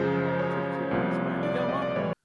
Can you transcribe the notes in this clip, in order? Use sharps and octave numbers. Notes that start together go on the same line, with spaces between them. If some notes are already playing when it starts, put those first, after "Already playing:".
Already playing: F#2 C#3 F3 G#3 C5
C#5
C2 A#2 F3
D5
D5
D#5
D5
A2 E3 G3 C#5